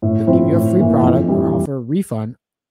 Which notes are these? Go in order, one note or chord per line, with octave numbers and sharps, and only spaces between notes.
A2
F3 C4 E4
A2
E3 A#3
F2
E3 G3